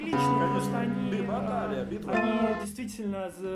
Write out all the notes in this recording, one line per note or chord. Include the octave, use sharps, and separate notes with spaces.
C#3 G3 B3
A3 F4 G#4 B4 A6 D#7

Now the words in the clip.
лично, Конечно. просто они, а, битва. они действительно,